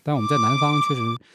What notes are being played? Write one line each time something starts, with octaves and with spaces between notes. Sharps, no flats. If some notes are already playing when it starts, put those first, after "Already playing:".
D6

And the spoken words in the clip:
但我们在南方，确实